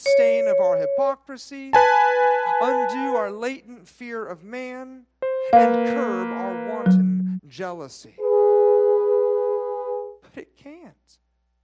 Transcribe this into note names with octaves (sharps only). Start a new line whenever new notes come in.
C#5
B4 G#5 A5
C5
A#3 B4 F5
F#3
G#4 B4